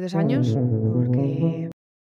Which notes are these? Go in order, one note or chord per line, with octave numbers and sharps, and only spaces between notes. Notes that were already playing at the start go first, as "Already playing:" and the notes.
E3
C#3
B2
A2
C#3
B2
A2
A2
B2
B2
C#3
E3